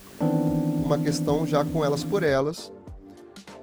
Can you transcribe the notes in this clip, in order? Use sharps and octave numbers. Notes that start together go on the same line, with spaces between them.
D#3 E3 B3 C4 D4